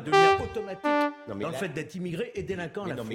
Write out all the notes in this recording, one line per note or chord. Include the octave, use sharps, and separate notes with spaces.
G4
D4